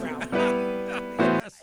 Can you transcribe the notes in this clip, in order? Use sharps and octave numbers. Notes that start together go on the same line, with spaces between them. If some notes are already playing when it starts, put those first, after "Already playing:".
Already playing: B2 A3 C4
G3 B3 E4 B4
A2 E3 B3 F#4 C5